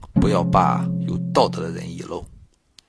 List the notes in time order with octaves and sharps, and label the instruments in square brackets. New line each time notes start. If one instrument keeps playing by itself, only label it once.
[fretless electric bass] C3 F3 G#3 C#4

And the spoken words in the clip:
不要把有道德的人遗漏。